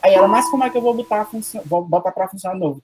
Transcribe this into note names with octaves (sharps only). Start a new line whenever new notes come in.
E4 B5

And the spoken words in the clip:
Aí ela, mas como é que eu vou botar, vou botar para funcionar de novo?